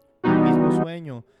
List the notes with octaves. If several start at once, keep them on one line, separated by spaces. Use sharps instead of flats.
E3 G3 B3 D#4 F#4